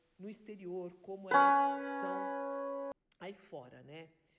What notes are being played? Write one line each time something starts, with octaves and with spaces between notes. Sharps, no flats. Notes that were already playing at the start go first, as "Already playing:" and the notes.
C#4 B4